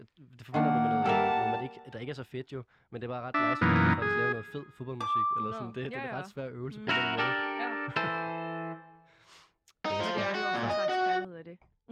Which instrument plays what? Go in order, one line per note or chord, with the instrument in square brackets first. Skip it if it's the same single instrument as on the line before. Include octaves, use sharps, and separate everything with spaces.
[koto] D#3 F3 D4 [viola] A#3 [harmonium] F#5
[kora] G3 A#3 A#4 [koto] A4 E5 [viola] A5
[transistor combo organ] D4 E5
F#2 B2 E3 A#3 D#4
G#4
[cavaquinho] D6
[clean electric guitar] F#2 E4 F#4 A#4
D4 G4 A4 A#4 D5
E3 A4 C5
[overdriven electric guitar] D#4
F3
G3
F#4
A#2
D#5
F#4